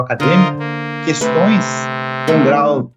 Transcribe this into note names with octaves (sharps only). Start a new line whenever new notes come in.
D3 F4 A#4 C5 D#5
A#3
C3 A3 B4
D#3 A3 A#3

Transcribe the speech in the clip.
acadêmico questões com grau